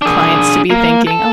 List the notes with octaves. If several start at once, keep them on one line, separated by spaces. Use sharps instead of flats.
D4 G#4
A#3
A4 A5